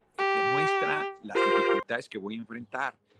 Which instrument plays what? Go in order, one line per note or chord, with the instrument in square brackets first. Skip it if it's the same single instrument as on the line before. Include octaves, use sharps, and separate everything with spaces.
[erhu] G4
[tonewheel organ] F4 G4 A#4 [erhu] C5